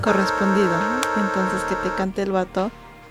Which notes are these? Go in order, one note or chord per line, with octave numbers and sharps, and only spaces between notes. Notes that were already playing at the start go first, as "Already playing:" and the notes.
D#4 A4 A#4 C5 C#5